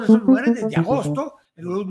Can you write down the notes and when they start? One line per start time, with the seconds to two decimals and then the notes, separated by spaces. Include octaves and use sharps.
0.09 A3
0.28 C4
0.47 A#3
0.62 A3
0.76 E3
0.90 D3
1.05 D3